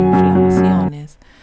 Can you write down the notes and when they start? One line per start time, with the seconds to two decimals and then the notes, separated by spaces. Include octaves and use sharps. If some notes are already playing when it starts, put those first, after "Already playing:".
Already playing: F#2 F#3 G#5
0.13 F#2
0.35 F#3
0.57 F#2